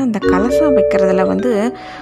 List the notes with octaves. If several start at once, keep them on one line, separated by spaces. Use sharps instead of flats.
C#4 F#4 A#4
A4 D5
G4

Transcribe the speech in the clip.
அந்த கலசம் வைக்கிறதுல வந்து